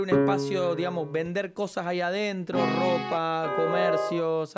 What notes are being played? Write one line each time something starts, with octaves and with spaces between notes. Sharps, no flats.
C#3
C3 G#3 F#4 G#4
F3 B3 G4 G#4 D5
D#3 C5 G#5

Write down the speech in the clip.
un espacio, digamos, vender cosas ahí adentro, ropa, comercios,